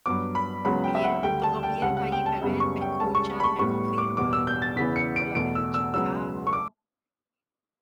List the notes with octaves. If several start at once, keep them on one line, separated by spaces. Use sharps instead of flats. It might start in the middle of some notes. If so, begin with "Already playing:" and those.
G2 F#3 B3 D6
B5
C#2 C#3 F#3 B3 B5
G5
E5
F#5
D2 D3 G3 G5
A5
G5
C#2 C#3 G3 F#5
F#5
G5
A5
F#2 C#3 G3 B3
C#6
G5
C#2 C#3 G3 A5
C#6
B5
C#6
A2 G3 B3 C#6
D6
E2 B2 G3 B3 D6
E6
G6
A6
E2 C#3 E3 B3 B6
C#7
D7
E2 B2 A3 D7
E6
E6
C#2 C#3 F#3 B3 E6
C#6
D6